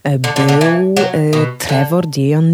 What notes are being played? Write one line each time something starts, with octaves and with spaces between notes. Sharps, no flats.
D3
D3
D3
E3
F#3
B2
D3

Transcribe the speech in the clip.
E, był e, Trevor Dion